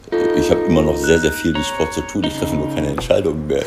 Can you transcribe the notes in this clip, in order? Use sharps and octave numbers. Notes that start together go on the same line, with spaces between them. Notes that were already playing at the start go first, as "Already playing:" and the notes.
D#4 F4 A4
F#6
C#5 A#5
C#3 D#4